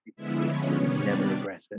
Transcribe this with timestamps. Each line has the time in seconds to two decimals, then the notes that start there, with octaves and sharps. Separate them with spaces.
0.16 D3 F3 G#3 B3 E4 E5
0.44 C#4 C#5
0.73 C3 D#3 G3 B3 C#4 C#5
1.01 D4 D5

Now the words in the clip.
yeah, true true. Never regret it.